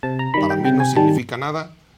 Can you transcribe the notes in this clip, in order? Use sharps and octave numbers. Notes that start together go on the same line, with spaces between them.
C3 A5
A#5
D#3 G3 B5
G5
C3 G5
G#5
D#3 G3 A5